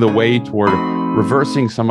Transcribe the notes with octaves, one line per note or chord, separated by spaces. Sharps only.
G#2 C#3 G#4
F2 A3 C4 D#4 F#4 B5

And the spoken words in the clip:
the way toward reversing some